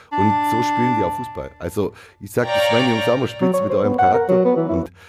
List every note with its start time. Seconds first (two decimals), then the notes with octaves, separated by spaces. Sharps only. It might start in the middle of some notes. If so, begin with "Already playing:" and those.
0.12 D4
2.43 C#5 D5 F5 G5 A#5
3.41 F#3
3.54 C#5
3.69 C5
3.84 B3
3.99 F#5
4.14 A#4
4.29 F#3
4.45 B3
4.57 E3
4.69 E4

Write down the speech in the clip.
Und so spielen die auch Fußball. Also ich sage das meine Jungs auch mal, spielt mit eurem Charakter. Und